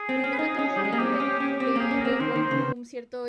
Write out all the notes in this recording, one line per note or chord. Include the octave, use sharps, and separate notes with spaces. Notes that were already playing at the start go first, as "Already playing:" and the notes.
Already playing: G#4
C4
C#4
D#4
C#4
G3
G#3
A#3
C4 G4
C#4 G4
C#4 G4
C4 G4
A#3 G#4
C#4
C4 A#4
D#3 C5
D#3
C5
C#3